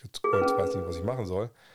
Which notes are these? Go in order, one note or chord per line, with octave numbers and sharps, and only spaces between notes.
G#4
B4
C#4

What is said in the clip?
jetzt weiß ich nicht, was ich machen soll,